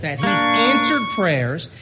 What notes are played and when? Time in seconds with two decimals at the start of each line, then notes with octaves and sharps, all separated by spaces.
0.23 A#3 D4 C#6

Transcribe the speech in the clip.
that. He's answered prayers,